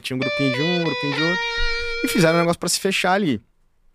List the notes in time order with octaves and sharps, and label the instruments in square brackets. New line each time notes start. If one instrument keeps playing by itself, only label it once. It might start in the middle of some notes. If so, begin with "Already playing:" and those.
[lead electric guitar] D5
B4
B4
A4
A#4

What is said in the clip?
Tinha um grupinho de um, um grupinho de outro. E fizeram um negócio pra se fechar ali.